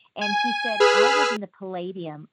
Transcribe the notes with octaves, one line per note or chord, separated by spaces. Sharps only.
G#5
G#4 B4 B5 E6 F6